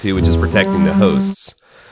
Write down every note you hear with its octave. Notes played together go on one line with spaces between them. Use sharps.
E2
G3